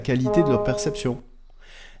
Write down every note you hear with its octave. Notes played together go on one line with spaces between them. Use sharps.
G#3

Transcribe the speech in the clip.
qualité de leur perception.